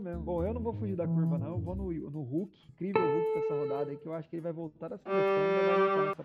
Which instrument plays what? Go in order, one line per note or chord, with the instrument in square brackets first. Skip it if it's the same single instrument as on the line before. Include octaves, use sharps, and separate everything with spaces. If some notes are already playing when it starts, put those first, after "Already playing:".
[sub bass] D2
E2
G#2
E3
A2
F#2
C2
[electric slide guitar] A4
[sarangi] G3